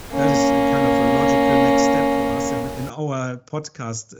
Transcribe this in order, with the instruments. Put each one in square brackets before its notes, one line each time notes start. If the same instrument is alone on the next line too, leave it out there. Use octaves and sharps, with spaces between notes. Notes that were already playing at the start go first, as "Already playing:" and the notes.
[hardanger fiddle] A#3 C#4